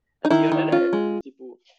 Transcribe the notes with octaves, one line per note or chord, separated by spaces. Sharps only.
D#4
D#3 E4
D#3
C#4 F4
G#3